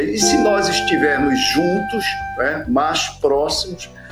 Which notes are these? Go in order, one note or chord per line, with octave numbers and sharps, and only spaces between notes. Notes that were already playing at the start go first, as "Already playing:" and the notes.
G#3 F4 A4 G5